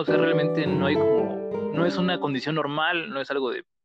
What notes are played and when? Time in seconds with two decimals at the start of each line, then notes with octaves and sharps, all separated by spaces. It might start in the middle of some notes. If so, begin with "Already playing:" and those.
0.07 E3 D4 F#4 B4 D5
0.66 G2 D3 D#3 F#3
0.95 E4 A4
1.18 G3
1.51 G#3 A#4
1.74 G3 C#4 D4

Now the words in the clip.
O sea, realmente no hay como, no es una condición normal, no es algo de